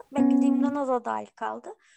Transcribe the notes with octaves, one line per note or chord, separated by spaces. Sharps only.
B3 C#4